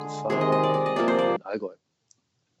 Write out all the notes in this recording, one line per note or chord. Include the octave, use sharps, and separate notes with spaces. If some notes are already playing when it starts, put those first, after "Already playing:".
Already playing: D3 G#3 G#4
C3 D#3 G#3 G#4
D#5
D#5
D5
D5
D#5
C3 F3 A#3 D5
C5
D5